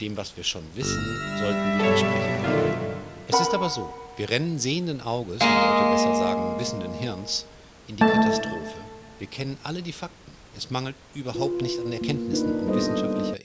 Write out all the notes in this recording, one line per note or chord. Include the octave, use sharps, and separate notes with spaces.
G1 E6 F6 A#6
G3 E5
G2 B2 F#3 A4 C#5
D3 D#3 F4
A#4 F#5 B5
G#3 A#3 D#5 F5
A3 A5
E4 F4 B4
A#3
D4 D#4 A#4 B4
G3 B3 A4 B4 C5 D#5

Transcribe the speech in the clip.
dem, was wir schon wissen, sollten wir entsprechend umgehen. Es ist aber so, wir rennen sehenden Auges, man sollte besser sagen wissenden Hirns, in die Katastrophe. Wir kennen alle die Fakten. Es mangelt überhaupt nicht an Erkenntnissen und wissenschaftlicher